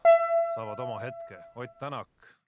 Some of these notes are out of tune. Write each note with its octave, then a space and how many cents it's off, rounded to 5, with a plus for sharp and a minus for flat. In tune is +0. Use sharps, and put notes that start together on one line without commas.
E5 +30